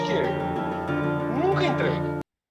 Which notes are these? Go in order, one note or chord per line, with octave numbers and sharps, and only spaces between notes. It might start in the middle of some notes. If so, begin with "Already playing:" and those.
Already playing: D3 F3 A#4 C#5
F2
F2 G4
F2
F2 E4
F3
D3 F4
F2
D3
D3
D3
F2
F3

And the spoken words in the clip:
que é nunca entregue.